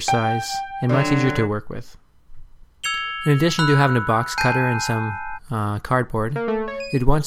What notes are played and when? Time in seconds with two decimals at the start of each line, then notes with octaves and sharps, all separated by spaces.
0.08 G5
0.89 D3 F#3
2.84 E6 G#6 C#7 F7 G7
3.59 B5 E6 F#6
4.38 G#5 A5 G6 C7 D#7
6.36 A#3
6.48 A3
6.68 C#5
6.80 D#7